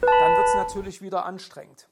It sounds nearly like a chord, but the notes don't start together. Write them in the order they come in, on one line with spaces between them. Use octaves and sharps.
B4 A5 B5